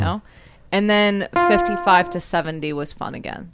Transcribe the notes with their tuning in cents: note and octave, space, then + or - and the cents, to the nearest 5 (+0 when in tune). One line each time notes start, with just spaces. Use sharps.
F4 +0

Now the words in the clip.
know? And then 55 to 70 was fun again.